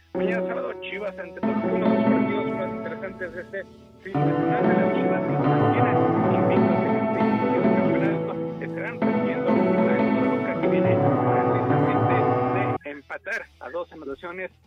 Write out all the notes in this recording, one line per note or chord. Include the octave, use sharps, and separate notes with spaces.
F#3
A3
F#3
A3
A3
D3
E3
E3
F#3
A3
F#3
D3
B2
D3
A2
B2
E3
A3
F#3
F#3
A3
A3
A3
B3
F#3
A3
E3
A3
B3
B3
A3
F#3
A3
A3
B3
E3
F#3
A2
D3
B2
B2
B2
D3
B2
A2
B2